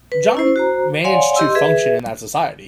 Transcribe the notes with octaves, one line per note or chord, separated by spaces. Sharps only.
B4
C#4 E4 C5
F#4 C5 A#5
C#5 D5 F5 F#5 G#5 C6
G4 D#5 C6 E6
G#4 B4 E5